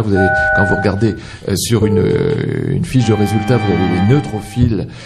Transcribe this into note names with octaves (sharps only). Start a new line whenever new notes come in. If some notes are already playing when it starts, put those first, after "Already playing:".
D#5 G5 F#6
A4
G#2 G5